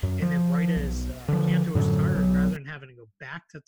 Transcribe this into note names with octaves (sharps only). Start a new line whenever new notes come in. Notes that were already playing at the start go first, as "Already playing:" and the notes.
F#2
F3
B1
D3 F3
F#2 A2 D3 F#3
B1 F#3